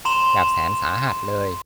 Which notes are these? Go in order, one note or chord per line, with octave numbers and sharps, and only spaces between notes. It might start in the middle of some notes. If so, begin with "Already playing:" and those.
A#5 C6 E7 F7 G7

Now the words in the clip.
แบบแสนสาหัสเลย